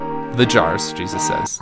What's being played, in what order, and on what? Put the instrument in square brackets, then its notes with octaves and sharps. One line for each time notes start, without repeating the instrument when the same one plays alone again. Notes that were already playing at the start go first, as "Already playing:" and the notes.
Already playing: [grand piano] D#3 A#3 C#4 G4
D#3 A#3 D#4 G4
D#3 A#3 D#4 G4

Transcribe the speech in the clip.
the jars, Jesus says.